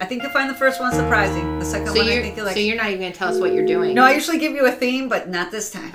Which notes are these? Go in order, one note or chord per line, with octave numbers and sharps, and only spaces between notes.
F5
D#2
B5
A3 F#4 G#4 A#4 F5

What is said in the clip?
I think you'll find the first one surprising. The second So one, I think you like. so you're not even gonna tell us what you're doing. no, I usually give you a theme, but not this time.